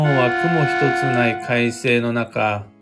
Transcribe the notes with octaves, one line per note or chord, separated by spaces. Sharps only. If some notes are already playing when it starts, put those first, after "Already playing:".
F4 F#5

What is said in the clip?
は雲一つない快晴の中、